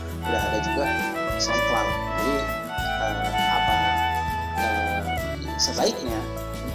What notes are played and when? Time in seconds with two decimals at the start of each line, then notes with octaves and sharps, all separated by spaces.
0.23 F#5 A5
0.84 G5
1.16 E5
1.46 D5 B5
2.08 E5
2.70 F#5 A5
2.86 G5
3.01 G5
3.17 F#5
3.32 F#5 A5
4.55 G5
5.06 F#5
5.17 E5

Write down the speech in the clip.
udah ada juga SoundCloud. Jadi uh, apa uh, sebaiknya